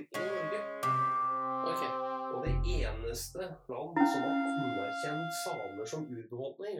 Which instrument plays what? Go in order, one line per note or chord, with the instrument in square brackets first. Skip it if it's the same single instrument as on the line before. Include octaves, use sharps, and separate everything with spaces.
[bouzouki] G#3 C#4
[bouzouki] C3 [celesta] D6
[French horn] C4
[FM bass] F1
[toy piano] C#4 E4 [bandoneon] F5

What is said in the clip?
i Norge. Ok. Og det eneste land som har anerkjent samer som urbefolkning,